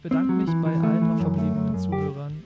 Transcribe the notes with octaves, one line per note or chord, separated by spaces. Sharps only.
C4
F#3
E3
E3
A3
E3
F#2
A3
F#2
F#2
G4